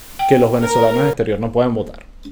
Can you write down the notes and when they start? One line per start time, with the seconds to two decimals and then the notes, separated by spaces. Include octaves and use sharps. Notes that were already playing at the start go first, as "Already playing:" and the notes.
0.19 G5
0.61 A#4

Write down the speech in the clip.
que los venezolanos de exterior no pueden votar